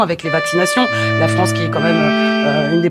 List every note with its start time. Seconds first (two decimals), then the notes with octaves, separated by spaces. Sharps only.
0.24 D5
0.90 A2
1.75 A3 G4 G6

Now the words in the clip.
avec les vaccinations. La France, qui est quand même une des